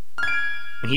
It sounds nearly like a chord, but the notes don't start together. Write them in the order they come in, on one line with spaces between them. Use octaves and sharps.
F6 G#6 D7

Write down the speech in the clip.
When he